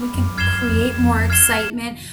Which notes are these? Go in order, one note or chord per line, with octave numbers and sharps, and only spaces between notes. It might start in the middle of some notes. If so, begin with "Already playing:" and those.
Already playing: B5 D6 F6
F#2
F#2 F6 G#6 C7 E7 G7
F2
F2
F6 G#6 C7 E7 G7